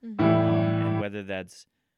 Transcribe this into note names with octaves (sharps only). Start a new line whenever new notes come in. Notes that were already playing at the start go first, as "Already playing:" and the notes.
A2 E3 G3 E4